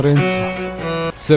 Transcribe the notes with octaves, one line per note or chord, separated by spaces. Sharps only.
F#3
E3